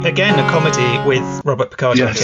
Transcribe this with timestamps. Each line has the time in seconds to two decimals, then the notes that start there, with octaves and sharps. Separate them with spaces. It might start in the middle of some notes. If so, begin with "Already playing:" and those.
Already playing: C#3 F#3 C#4
0.29 C#3 F#3 G#3 C#4
1.16 C#3 F#3 C#4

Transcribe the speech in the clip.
Again, a comedy with Robert Picardo and Yes.